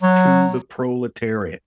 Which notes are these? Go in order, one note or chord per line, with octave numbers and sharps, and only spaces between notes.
F#3